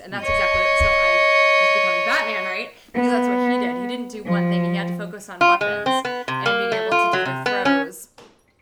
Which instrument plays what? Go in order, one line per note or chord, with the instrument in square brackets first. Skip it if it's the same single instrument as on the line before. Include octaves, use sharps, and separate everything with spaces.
[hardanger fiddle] C#5 D#5
[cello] B3
F3
[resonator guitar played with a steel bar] F4
G#3
C4
B3
C3
A#3
A3
F4
F#3
C3
B3
C#4